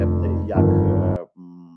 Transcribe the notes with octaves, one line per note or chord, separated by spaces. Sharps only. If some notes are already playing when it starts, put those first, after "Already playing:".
Already playing: F1 F2 D3
G1 F2 D#3